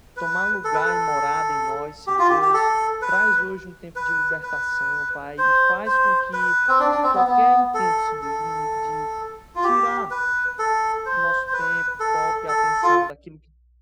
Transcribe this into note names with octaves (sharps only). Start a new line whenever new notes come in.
B4
A4
B4
A4
G4
F4
G4
G4
A4
B4
B4
B4
C5
C5
B4
C4
D4
D4
C4
B3
B3
A4
A4
F4
G4
B4
A4
C5
C5
B4
A4
A4
F4